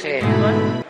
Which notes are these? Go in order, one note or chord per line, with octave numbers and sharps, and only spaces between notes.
G#2 B2 D3 A3 E4 B5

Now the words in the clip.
Sí. individual,